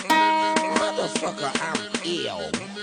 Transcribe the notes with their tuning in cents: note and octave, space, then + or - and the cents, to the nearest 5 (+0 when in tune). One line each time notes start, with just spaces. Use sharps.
D#4 +25